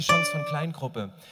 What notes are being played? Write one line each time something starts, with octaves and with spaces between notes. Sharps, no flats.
D5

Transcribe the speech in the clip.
Chance von Kleingruppe.